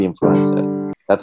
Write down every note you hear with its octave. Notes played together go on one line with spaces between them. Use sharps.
D3 G3 D4